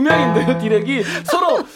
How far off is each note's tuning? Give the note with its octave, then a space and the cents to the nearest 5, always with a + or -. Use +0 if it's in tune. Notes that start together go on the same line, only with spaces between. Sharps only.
E3 +35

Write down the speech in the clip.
명인데요 디렉이 서로